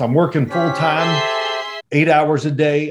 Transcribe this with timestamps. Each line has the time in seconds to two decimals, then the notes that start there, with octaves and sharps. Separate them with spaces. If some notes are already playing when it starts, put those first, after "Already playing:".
0.50 C#4 G4 C5 B6
0.98 G#4 A4 E5 C6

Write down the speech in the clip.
I'm working full time, eight hours a day.